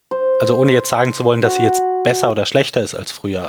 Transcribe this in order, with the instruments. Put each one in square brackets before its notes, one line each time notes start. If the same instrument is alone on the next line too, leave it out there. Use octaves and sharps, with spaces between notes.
[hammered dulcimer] C5
F#4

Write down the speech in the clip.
also ohne jetzt sagen zu wollen, dass sie jetzt besser oder schlechter ist als früher,